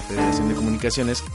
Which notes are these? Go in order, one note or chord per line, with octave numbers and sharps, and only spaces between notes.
D3 A3 D4 D#4 A4